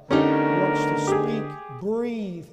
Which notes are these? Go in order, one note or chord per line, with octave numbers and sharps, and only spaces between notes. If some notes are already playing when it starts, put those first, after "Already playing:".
D3 A3 B3 C#4 D#4 G4 A#4
G4 G#4